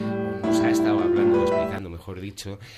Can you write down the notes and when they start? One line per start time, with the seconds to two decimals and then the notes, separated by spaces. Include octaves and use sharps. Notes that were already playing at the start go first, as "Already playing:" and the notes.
Already playing: A2 G3
0.43 A2 G3 E4
0.61 E4
0.80 E4
0.98 F4
1.16 A2 G3 F4
1.34 B4
1.52 E5